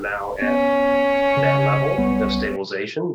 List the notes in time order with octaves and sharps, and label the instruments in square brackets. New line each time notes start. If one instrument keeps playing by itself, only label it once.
[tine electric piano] B3 [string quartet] C#4
[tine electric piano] C#3
B1 G3 B3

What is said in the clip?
now at that level of stabilization.